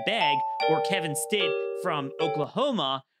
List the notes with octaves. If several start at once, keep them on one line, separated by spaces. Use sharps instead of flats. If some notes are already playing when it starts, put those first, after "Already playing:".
Already playing: C#5 E5 G5
A5
A#4 D5 G5
G4 A#4 C#5
A4 C#5 G5